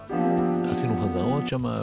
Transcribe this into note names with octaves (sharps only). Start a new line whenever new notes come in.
F3 A#3 B3 D4 G4
C4
B3